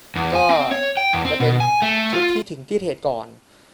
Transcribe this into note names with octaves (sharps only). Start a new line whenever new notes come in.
E2
G#5
C4
C#5
G5
E2
C4
B2
G#5
A3
F4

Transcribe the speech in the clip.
ก็จะเป็นชุดที่ถึงที่เหตุก่อน